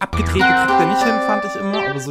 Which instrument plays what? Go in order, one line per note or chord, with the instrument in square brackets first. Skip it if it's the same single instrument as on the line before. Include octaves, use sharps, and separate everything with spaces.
[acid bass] E2 [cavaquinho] D6
[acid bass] C4 [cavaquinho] A#4 F#5 C6
[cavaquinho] G4 B4 G5
D5
[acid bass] G4